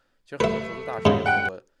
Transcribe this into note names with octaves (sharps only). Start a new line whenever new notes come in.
A3 B4 E5
G#2 C#3
F#5 G5 F#6